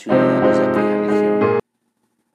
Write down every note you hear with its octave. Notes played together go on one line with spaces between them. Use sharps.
C3 F3 G#3 C4 D#4
C3 F3 G#3 C4 D#4
G#3 D#4 G#4
G#3 D#4 G#4
A#2 A#3 F4 G#4